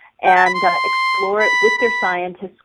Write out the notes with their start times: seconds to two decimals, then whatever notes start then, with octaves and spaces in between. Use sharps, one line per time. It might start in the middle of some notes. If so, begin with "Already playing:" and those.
0.26 G5
0.36 A5
0.46 B5
0.55 C6
1.40 B5
1.78 B5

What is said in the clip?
and uh, explore it with their scientists